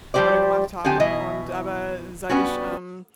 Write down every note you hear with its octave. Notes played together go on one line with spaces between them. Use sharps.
F3 G3 B3 G4 C5 D5
D3 C4 G4 G#5 A5
B2 E3 E4 D#5
G3 B3 C#4 F#4